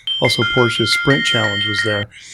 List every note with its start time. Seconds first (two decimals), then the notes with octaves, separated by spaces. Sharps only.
0.07 G7
0.25 C7
0.42 F6
0.58 F6
0.75 G7
0.93 C7
1.10 A#6
1.27 G7
1.44 A#6
1.61 G7
1.78 A#6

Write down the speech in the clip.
also Porsche's Sprint Challenge was there.